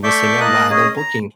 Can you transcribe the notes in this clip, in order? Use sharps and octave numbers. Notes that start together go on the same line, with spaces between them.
A3 D5 E5 C#6 D6 G6
A#3 A#4 D#5 A5 D#6 F#6
C#4 G#4 D#5 D#6
A#5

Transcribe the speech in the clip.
Você me aguarda um pouquinho.